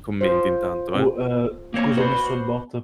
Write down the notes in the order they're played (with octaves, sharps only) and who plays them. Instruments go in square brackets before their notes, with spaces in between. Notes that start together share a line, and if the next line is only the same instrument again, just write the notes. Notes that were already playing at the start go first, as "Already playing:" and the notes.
[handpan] F4 C5
[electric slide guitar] A#3 C4 C#5
[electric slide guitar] F#4 C5 [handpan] B4 D5